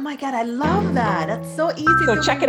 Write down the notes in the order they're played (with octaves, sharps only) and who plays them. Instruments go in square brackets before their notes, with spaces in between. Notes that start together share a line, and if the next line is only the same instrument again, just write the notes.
[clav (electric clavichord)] F2 E3 A3
E3 C#5
[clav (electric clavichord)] C2 [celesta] E6 G6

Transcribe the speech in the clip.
my God, I love that. That's so easy. So to check it